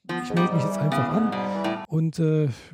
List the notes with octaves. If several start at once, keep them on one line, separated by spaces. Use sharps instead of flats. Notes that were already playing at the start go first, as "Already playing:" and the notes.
F3 B3
G#2
G3
G3
E3
C#3 B3
G#2
B2 G3
E3
A2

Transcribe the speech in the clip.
Ich melde mich jetzt einfach an und, äh,